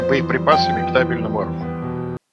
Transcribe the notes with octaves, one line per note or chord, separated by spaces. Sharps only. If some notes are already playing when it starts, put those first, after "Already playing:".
Already playing: F2 B3 C5
E3
G3
F2 G5
B3
E3
G3
E2
B3
B2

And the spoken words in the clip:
боеприпасами к табельному оружию.